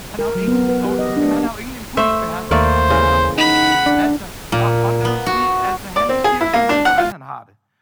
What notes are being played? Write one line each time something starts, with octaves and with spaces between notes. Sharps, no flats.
A#4
F#3
B3
B4
G4
D#5
D4
A#3
A3 C5 E5
D#2 A3 A#3 C5 D5
C#3 E3
D#4 F#5 B5
D4
A#2
B3
F#4
D5
C4
G#4
E4
A#3
D4
F#5
F4